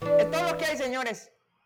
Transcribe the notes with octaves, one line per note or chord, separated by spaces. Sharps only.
E3 D4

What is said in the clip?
Es todo lo que hay, señores.